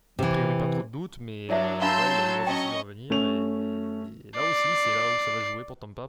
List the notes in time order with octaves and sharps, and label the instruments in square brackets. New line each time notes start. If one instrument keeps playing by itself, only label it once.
[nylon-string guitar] C3 E3
[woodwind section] F#3 [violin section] D4 [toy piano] E4 D5 E5
[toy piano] D4 F5 B5 [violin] A5 [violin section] C6 E6 G6
[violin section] C#4 D#5 C#6 [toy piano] G5
[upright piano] A3 C#4 F7
[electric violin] D5 C7